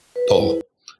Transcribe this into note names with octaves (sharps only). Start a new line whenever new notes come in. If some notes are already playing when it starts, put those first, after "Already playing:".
B4
G#4
E4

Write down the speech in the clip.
todo.